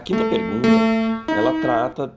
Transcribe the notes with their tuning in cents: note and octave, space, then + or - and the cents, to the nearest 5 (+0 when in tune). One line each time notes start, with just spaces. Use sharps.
A3 +15
A3 +25
D#4 +35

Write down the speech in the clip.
quinta pergunta ela trata